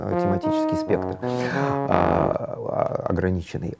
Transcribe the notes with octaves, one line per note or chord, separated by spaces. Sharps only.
F3
D#4
F#2
B2
C#3
G1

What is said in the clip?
э, тематический спектр а, а, ограниченный.